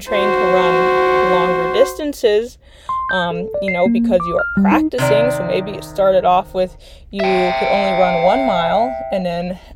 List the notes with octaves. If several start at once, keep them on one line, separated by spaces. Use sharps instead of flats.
F#4 C5
C6
G6
A4
D5
C7
A#3
D6
F6
G3
D#4
C3 D#3 D5
E5 G5